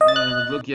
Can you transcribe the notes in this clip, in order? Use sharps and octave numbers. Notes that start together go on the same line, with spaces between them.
D#5
A6
F#6